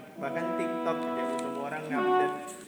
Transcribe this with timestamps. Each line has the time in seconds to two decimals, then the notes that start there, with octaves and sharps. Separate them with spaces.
0.17 B3 E4
1.96 D4 F#4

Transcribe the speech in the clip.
bahkan TikTok gitu ya. Semua orang ngupdate.